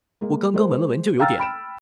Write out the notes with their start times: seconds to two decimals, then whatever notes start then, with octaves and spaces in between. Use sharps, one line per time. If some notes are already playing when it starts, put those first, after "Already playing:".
0.21 G#3 A#3
0.54 G#3 A#4 C5
1.19 F5 G5 A#5 E6 F6 A6
1.38 G5 B5 D7 E7